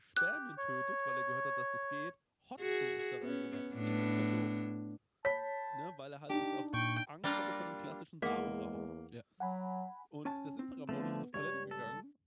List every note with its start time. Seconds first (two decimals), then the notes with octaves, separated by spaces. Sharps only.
0.17 G4 F#6
0.57 C#5
2.60 F#4 G#4
3.22 B3 C#4
3.74 A2 B3 D4
5.25 C#5 A5 B5 G6 B6
6.30 D4 D#4 G4
6.74 A#2 G5 C#6
7.24 G3 A#3 D4 F4 A#5
8.22 E2 G#3 A#3 F#5 B6
9.40 F#3 F#5 G#5 B5
10.25 C#4 G#5 A5
10.59 C4
10.89 D3 F3 A3 B3
11.34 C#2 G2 G4 C#5 D5
11.71 A4